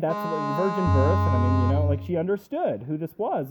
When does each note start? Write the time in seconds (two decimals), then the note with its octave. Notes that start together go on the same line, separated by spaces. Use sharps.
0.08 G#3
0.86 F#2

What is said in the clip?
That's what virgin birth. And I mean, you know, like she understood who this was.